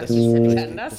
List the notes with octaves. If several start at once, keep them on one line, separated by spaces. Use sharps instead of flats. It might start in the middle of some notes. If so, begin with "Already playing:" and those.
A#2